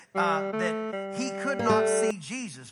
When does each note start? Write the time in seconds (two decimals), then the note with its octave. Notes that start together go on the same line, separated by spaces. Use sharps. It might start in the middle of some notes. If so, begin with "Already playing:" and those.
0.15 G3
0.53 A3
0.93 G3
1.59 A#3
1.69 A3